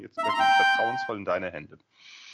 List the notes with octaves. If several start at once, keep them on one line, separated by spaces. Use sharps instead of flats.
E5
A#5
C6
A#5
G5